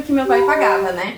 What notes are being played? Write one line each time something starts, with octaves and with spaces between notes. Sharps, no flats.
G4
B5
A#5
D#5
G4